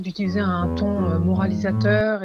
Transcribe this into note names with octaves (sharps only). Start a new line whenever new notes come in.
F#2
E2
F#2
G#2
A2